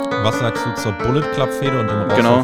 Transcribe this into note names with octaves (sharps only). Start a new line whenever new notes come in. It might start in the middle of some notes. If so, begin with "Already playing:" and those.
Already playing: A#3 C#4
B3
D4
A#3
D4
A3
C4
C4
E4
F3
A#3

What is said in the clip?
Was sagst du zur Bullet Club-Fehde und dem Rauswurf genau.